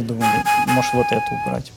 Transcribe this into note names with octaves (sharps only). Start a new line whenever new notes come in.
G#5
G#5
G#5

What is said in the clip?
думали, может вот это убрать,